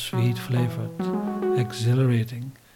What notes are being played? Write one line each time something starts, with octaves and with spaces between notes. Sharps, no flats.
F#3
E3
F#3
G#3
F#4
F#4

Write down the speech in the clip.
sweet flavored, exhilarating,